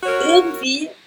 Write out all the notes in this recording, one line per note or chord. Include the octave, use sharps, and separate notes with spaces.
F#4 A#4 C#5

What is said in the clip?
irgendwie